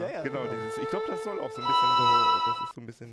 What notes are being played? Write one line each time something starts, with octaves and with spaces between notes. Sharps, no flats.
A4
B5 E6